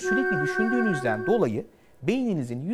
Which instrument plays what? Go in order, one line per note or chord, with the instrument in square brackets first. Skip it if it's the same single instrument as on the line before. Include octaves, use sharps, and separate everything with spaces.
[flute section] F#4 G6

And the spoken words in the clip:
sürekli düşündüğünüzden dolayı beyninizin